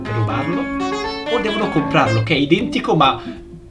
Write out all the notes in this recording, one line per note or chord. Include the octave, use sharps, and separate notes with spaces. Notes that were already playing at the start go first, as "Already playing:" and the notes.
G#3
C#3
C#4
F#4
G#4
A4
D4
E4
C#4
E2
C5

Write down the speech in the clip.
per rubarlo, o devono comprarlo, che è identico ma